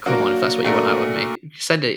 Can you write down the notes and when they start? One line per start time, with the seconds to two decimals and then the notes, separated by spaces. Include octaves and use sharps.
0.06 F#3 A#3 D4 F#4 A#4
0.64 A#2 A3 D4 F#4 A#4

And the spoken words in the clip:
Come on, if that's what you want out of me, send it.